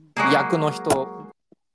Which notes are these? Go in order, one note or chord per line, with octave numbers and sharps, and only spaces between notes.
F#3 G#3 A#3